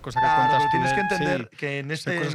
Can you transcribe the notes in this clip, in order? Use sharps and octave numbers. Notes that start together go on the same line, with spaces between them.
A5
G#5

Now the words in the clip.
cosa que Claro, cuentas pero tú tienes de que entender Sí, que en este cosas